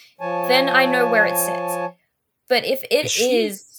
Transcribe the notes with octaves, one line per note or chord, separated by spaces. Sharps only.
F3 C#5 G#5 A5